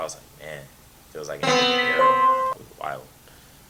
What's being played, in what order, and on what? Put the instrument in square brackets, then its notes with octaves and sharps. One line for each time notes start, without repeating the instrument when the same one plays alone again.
[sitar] B3 C4
[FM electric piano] B6
C5 C6